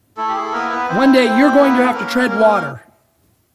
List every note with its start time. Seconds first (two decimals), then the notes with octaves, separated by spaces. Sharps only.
0.17 A3 E4 A4
0.28 G4
0.36 G#4
0.45 A4
0.52 A#3 B3 A#4
0.70 B3 B4
0.88 C4 E4 C5
1.23 C4 E4 C5
1.58 A#3 B3 B4
1.84 A4
1.94 A#3 C#4 A#4
2.29 A#3 A#4
2.39 B4
2.46 A#3 A#4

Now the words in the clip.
One day you're going to have to tread water.